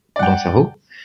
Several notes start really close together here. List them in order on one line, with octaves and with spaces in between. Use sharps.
D5 F#5 G5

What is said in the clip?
dans le cerveau.